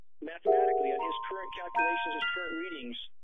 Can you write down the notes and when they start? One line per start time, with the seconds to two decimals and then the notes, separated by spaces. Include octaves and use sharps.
0.45 G4 G#4 A#4 E5 F#5
0.99 A#5 C6
1.75 F5 A#5 G6 D#7
2.21 F6 B6 F7